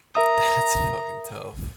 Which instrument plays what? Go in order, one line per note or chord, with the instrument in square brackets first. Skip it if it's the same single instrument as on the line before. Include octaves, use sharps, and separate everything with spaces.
[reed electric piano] A#4 E5 D#6 [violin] A#5